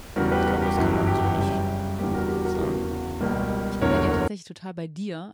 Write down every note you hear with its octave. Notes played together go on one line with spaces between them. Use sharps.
E2 C#3 G3 F#4 A#4
G4 B4
F#4 A#4
G4
G1 F#2 E3 F#4
G4
F#2 C#3 G3
E2 D3 G3 A#3 G4
F#4 A#4
G4
F#4 A#4
E2 C#3 E3
C#2 B2 G3 A#3
F#1 E2 D3 F#3 A#4 C#5
A#4 C#5